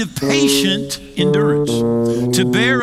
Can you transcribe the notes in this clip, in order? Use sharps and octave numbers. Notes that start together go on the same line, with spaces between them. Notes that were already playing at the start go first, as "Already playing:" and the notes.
C#3
D3
A#2
B2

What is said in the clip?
of patient endurance to bear